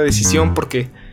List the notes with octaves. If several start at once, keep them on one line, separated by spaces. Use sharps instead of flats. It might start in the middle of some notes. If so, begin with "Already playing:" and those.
G#2
F#2
F2